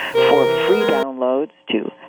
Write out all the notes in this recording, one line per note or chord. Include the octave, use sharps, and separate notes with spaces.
C3 A#4
C3
E3
B3
G#3